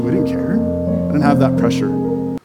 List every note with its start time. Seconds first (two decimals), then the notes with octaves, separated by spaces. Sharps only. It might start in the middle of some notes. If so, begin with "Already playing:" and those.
Already playing: F2 C3 A#3
0.16 A#3
0.51 F2
0.87 F3 C#5
1.22 C3 C5
1.57 F3 A#4
1.80 G#4
1.92 G#3
2.05 A#4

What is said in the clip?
We didn't care. I didn't have that pressure.